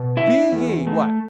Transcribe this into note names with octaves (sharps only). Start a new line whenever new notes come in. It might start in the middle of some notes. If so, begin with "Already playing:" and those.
Already playing: B2
E4 E5
E2
A3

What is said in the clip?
be ye what?